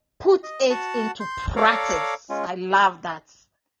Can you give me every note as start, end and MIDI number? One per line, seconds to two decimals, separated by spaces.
0.43 0.64 75
0.70 1.11 66
0.70 1.11 78
0.70 1.11 81
1.20 1.45 84
1.20 1.45 91
1.56 2.14 69
1.56 2.14 73
1.56 2.14 74
1.56 2.14 77
1.56 2.14 82
2.30 2.45 56
2.30 2.45 61
2.30 2.45 65